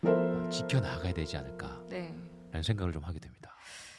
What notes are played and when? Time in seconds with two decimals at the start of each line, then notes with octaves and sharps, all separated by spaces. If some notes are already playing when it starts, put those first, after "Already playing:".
0.03 F3 B3 A4 A#4 C5 E5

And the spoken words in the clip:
어, 지켜 나가야 되지 않을까라는 네. 생각을 좀 하게 됩니다.